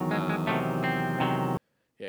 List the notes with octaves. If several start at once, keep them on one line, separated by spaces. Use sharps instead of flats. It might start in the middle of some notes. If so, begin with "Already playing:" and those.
Already playing: E2 D#3 F#3
G#3
G#3
E2 C3 D#3 F#3 A3
C4
E2 C3 D#3 F#3